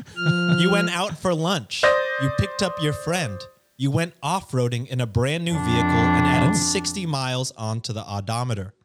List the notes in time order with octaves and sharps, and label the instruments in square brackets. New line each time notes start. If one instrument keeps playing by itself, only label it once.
[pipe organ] F3 F6
[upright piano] C5 D5 D#6 G6 A#6
[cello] F2 D4